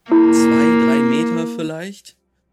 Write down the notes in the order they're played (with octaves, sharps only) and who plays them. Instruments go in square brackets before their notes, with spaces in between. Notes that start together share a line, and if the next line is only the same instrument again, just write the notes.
[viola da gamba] A#3 [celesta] E4